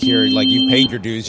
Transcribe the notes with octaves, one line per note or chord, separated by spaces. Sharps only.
C4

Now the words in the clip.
here, like you've paid your dues.